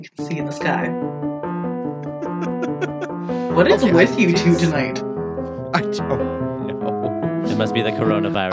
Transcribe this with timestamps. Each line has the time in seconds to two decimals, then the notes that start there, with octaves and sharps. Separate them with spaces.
0.19 D3
0.39 D4
0.61 F3
0.81 B3
1.02 D3
1.22 D4
1.43 F3
1.64 B3
1.85 D3
2.06 D4
2.25 F3
2.46 B3
2.68 D3
2.88 D4
3.09 F3
3.29 B3
3.50 E2
3.72 C4
3.92 C3
4.12 G#3
4.34 E2
4.54 C4
4.75 C3
4.95 G#3
5.16 E2
5.37 C4
5.58 C3
5.79 G#3
5.98 E2
6.20 C4
6.40 C3
6.61 G#3
6.81 G#2
7.03 E4
7.22 E3
7.44 B3
7.65 G#2
7.85 E4
8.05 E3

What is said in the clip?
can see in the sky. What is Okay, I with you two tonight? I don't know. It must be the coronavirus.